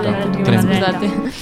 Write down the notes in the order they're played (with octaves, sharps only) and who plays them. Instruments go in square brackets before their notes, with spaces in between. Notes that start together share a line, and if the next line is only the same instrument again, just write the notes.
[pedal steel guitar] C#3 F#3 A3 C4 F4 A4
D#3 A3 C#4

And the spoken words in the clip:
già detto prima, 30. scusate.